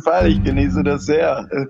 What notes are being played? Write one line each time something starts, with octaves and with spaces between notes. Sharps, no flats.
G2
G2
F#2